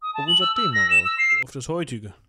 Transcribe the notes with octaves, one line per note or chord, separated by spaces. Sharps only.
D#6
A5
F#7
E6
E6
A#6
E7
E6
C7